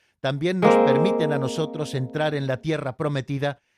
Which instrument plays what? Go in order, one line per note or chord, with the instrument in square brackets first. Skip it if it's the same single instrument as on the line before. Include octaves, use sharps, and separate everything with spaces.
[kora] G#3 A#3 C4